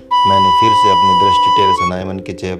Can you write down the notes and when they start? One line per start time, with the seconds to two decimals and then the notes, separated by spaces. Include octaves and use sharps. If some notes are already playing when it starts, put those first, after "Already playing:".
0.11 B5
1.77 C#6